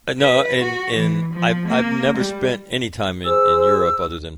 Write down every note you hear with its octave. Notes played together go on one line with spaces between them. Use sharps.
B4
F#4
E3
F3
A#3
G3
G#4 C5 E6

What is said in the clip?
uh, no, and and I've I've never spent any time in, in Europe other than